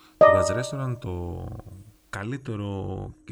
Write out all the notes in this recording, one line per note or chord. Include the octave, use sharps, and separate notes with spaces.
D5 D#5